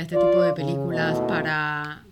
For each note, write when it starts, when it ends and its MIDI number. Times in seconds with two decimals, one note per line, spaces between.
0.14 0.51 65
0.14 0.51 74
0.57 0.87 49
0.91 1.47 39
0.91 1.47 47
0.91 1.47 57
0.91 1.47 64
0.91 1.47 75